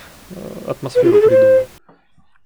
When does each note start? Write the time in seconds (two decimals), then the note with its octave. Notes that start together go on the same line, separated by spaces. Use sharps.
0.95 B4
1.04 F4
1.13 G#4
1.22 A4
1.30 C5